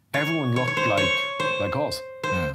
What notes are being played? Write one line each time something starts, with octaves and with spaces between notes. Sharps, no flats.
C#5
C#5
C#5
C5
C#5
C5
C5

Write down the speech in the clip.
Everyone looked like like us. Yeah.